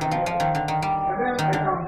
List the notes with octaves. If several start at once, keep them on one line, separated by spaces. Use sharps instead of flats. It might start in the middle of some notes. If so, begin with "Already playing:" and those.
D#3
F3
F3
D#3
D3
D#3
G3
D#3
D3